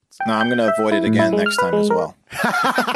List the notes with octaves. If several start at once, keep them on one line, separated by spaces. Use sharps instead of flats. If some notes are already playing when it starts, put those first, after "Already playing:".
G5
G6
E5
E4
A2
E4
G#3
F6
B4
G#3
A#4